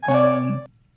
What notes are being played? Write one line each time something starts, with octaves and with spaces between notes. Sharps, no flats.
G#5
C#5
D5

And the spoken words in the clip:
Ehm,